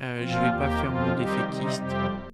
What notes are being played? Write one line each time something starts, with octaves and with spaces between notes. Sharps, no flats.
A#2 F3 C4 F4
D#2 D#3 A#3 G4
F2 F3 C4 F4
D#3 G3 C4 D#4 G4
C3 G3 C4 D#4
F2 C3 G3 C4 G4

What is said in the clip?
Euh, je vais pas faire mon défaitiste.